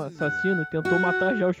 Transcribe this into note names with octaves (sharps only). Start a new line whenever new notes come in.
F#5
F#4 F#5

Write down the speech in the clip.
assassino, tentou matar já os